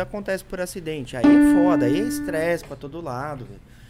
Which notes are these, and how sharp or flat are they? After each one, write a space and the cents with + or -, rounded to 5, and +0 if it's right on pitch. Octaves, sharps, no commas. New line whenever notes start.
D4 -5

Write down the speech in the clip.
acontece por acidente. Aí é foda, aí é estresse pra todo lado.